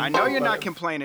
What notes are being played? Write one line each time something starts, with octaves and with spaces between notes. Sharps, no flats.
G3 F#4 C5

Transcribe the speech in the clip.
I know you're but- not complaining.